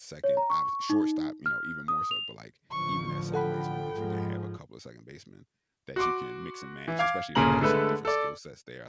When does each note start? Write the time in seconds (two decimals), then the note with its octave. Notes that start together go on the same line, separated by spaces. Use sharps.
0.24 C#5
0.37 A#5
0.50 C#6
0.90 D#4
1.46 F6
1.88 D#6
2.11 F7
2.71 A1 D3 F3 C#6
3.34 A4 F#5 G5 B5
3.94 G#2 F3 G#3
5.96 F#4 C6 D6
6.88 E3
6.99 F5 D6 G#6
7.35 G1 A#2 C#3 G#5 A#5 F#7
7.61 D3 G#3 A3 A4 B4
8.05 A4 D5